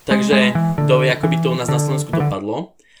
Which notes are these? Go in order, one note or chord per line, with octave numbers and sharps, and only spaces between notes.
G#3
G#3
E3
D3
E3
D3
E3
D3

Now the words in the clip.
Takže dovie, ako by to u nás na Slovensku dopadlo.